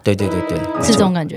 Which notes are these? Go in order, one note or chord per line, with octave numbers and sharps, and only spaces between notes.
D#4 E4 B4
E2 C#3 D#6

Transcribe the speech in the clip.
对对对对，是这种感觉。